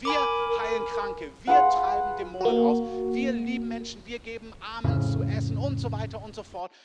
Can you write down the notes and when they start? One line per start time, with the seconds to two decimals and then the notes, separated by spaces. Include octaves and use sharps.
0.05 A#4 G#5 B5 D6
1.47 F4 G#4 B4 F#5
2.41 A#3 F#4
4.84 F2 A2 C#3